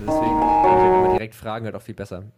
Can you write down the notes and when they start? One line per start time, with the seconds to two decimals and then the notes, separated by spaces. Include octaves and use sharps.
0.08 D#3
0.42 G#5
0.63 F#3